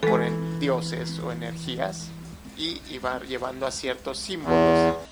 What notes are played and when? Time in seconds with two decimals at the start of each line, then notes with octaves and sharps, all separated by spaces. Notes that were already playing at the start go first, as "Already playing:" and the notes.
0.03 E3 G#3 A4
4.42 E2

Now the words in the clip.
por en- dioses o energías y iba llevando a ciertos símbolos